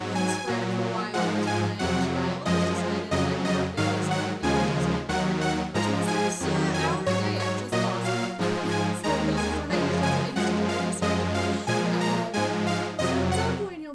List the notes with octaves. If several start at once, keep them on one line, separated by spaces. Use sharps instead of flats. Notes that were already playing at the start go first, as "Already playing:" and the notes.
Already playing: G#2 F#3
G#5
A#2 F#3
G#2 F3 G#3 F#5
G#5
F2 C3 F#3 F#5
F#2 F3 G#3 D#5
F2 C#3 F#3 D#5
D#5
G#2 D#3 F#3 F5
F#5
D#2 C#3 F3 G#3 G#5
D#2 D#3 F#3 F#5
F#5
G#2 F3 G#3 A#5
G#5
F2 D#3 F#3
G#5
G#2 F#3 C#5
C#5
A#2 F#3 D#5
F5
G#2 F3 G#3
G#5
D#2 D#3 G#3 A#5
G#5
F#2 C#3 F3 G#3
G#5
F#2 F3 G#3 F#5
F5
F#2 F3 G#3 D#5
F5
A#2 F3 G#3 G#5
A#5
G#2 F3 G#3 G#5
F5
F2 C3 F#3 D#5
F#5